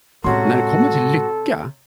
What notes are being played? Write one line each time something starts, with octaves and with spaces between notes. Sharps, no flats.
A2 C3 G#3 C#4 F#4 A4 C6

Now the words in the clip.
När det kommer till lycka,